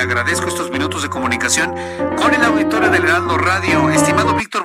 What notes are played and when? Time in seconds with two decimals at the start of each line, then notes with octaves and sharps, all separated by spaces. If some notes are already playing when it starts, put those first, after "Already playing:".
Already playing: F#2
0.31 F3
0.73 F#2
1.15 F2
1.57 F3
1.99 F2 D4
2.12 D#4
2.25 D4
2.41 F3 D#4
2.76 F#4
2.83 F#2 F4
3.26 F#2
3.68 D#3 D#4
3.96 D4
4.10 F#2
4.24 A#4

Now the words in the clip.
agradezco estos minutos de comunicación con el auditorio del Heraldo Radio. Estimado Víctor